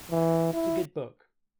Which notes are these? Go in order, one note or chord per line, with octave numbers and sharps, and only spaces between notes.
E3
E4